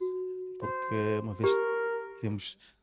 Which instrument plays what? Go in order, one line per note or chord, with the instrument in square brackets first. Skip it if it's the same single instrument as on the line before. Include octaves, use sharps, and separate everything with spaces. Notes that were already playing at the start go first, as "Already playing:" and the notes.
Already playing: [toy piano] F#4
[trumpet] C5
[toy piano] G4 [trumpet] A#4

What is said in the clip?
Porque uma vez tivemos